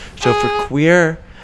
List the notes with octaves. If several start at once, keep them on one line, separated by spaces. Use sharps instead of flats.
G#4